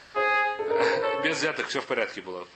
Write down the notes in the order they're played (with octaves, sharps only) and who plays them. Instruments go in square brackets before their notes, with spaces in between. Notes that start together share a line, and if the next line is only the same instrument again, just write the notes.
[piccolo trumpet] G#4 [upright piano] C5
[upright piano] A4
A#4
B4
C5
[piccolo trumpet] A4 [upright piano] C#5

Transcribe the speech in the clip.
Э, Без взяток все в порядке было.